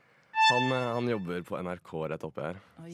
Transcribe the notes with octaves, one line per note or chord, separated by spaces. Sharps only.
A5